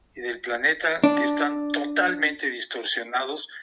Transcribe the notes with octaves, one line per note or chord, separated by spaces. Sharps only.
D4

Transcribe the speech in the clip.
y del planeta que están totalmente distorsionados